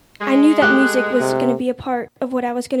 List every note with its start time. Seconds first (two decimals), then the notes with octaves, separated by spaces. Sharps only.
0.21 G#3
0.62 A3 G4 F#6
1.20 C3